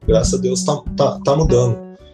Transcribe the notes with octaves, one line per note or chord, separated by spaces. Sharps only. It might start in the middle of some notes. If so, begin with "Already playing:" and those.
E3
F#3
G3
G3
F#3